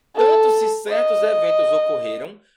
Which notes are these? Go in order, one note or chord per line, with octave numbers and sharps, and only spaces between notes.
A4
D#5